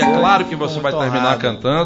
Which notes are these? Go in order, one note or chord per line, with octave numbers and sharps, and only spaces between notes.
A#3 C#4 G5 A#5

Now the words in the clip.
É claro que você vai muito terminar honrado, cantando.